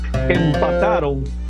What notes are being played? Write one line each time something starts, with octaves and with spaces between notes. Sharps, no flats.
C3
D3
F3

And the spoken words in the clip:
empataron